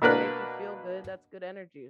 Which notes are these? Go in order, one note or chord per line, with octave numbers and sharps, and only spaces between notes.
B2 A#3 D4 A#4 B4 F#6